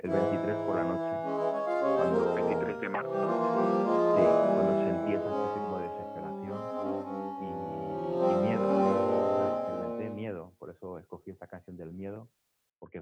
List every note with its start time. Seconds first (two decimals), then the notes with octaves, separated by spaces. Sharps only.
0.07 G#2 E3 E4
0.37 G#2
0.65 E3
0.94 E3
1.23 G#3 C#4
1.37 E3 E4
1.52 G#3 C#4 C#5
1.67 F4 F5
1.81 C3 C#4 C#5
1.96 C4 C5
2.10 G#3 A#3 A#4
2.25 C4 C5
2.39 C3 A#3 A#4
2.68 C3
2.98 E3
3.11 G3 G4
3.26 F3 A#3 F4
3.41 F3 F4
3.55 F3 G3 G4
3.84 F3 G#3 F4
4.13 A#2 E3 E4
4.42 G3
4.71 F2
5.00 G#3
5.29 G#2 C#4
5.58 G#3
5.88 G#2
6.16 G3
6.45 G#3 C4
6.74 G2 C4
6.82 C#4
6.91 C4
7.03 G2 C#4
7.33 G2
7.62 C3
7.90 F3
8.19 G3 C4
8.48 A#2
8.68 C#4
8.77 G2 C4
9.06 G#3
9.35 A#2
9.64 A#2